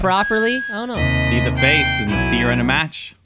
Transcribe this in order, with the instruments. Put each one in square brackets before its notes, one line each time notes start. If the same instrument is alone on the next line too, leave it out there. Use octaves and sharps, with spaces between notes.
[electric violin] G#6
[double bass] D#2 C3 [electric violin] D#5 B6
[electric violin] G5 C7
[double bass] B1 F#3 [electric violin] E4 G#5